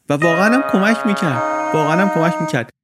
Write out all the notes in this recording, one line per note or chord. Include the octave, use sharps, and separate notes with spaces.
C#3 D#5
D#4 F5